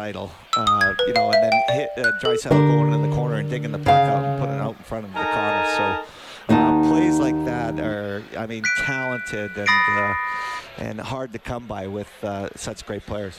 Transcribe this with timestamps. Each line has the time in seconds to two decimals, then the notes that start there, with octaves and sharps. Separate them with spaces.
0.53 E6
0.67 D#6
0.81 G#6
0.99 B4
1.16 F5
1.33 E5
1.52 G5
1.68 D5
2.04 F#6
2.25 A4
2.51 D3 D4 G4 A#4
3.86 C#3 F5
5.16 D#4 A4 A#4 D#5 G#5 A5
6.49 D#2 D#4 F#5 A5
8.64 F#6 B6 D7
9.66 B5 D#6 A6 A#6 C7 D7